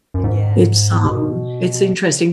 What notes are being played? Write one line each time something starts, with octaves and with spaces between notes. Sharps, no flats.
F#2
G#2
B2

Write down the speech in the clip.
Yeah. It's um it's interesting.